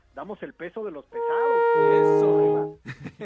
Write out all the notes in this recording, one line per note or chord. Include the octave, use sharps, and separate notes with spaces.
A#4
D#3 G#4